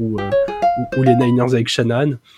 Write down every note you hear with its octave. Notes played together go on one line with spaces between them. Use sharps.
G4
C#5
G#4
F5
C5
F5
B5